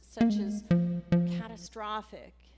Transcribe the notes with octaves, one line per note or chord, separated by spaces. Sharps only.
A#3
G#3
F3
F3